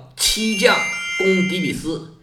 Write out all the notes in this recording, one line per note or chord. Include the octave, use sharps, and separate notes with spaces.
D7
F7
F7
C7
F6